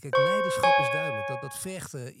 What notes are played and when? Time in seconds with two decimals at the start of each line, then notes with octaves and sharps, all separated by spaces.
0.13 C5 C#6
0.63 C#5 G#5 C#6